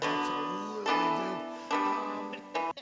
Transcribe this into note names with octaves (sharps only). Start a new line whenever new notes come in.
D3 F#3 B3
E3 B3 D4 A4
G3 B3 D4
E3